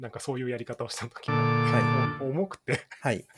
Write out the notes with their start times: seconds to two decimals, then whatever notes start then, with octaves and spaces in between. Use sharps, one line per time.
1.28 A#2 D3 A4 D6